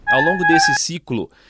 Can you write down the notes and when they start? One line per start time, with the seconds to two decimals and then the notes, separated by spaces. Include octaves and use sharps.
0.07 G#5
0.16 A5
0.24 G#5
0.42 G#5
0.52 G5
0.61 G#5